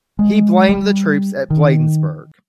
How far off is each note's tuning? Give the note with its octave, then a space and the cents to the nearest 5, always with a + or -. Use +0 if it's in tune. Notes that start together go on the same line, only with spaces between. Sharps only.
G#3 +0
G3 +5
D#3 +0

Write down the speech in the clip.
he blamed the troops at Bladensburg.